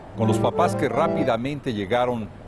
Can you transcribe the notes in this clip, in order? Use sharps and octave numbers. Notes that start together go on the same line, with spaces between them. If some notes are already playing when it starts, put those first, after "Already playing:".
A2 G3
F4
G4
A2 G3 A4
D5
C5
A2 E3 G3 F5
E5
E5
C5